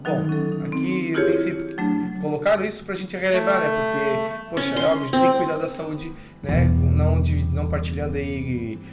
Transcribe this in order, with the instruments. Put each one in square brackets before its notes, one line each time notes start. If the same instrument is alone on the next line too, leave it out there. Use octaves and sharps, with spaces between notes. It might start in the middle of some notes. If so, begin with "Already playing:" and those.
[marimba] D#3 F#3 D#4
C#4 A4
D#4
C4
E4 F4 G4 G#4 C#5
F#3 A3 D4
[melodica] A3
[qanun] C#4
C6
C4
[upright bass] E2 B2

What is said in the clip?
Bom, aqui eu nem sei colocaram isso para a gente relembrar, né? Porque, poxa, é óbvio, tem que cuidar da saúde, né? Não, de, não partilhando aí